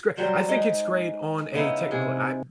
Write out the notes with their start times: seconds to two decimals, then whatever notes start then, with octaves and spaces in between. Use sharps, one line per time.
0.17 F#3 G3 C5
0.49 G#3 D#4
1.54 C#3 B3 D#4 E4
1.91 C3 G#4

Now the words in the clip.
great. I think it's great on a technical. I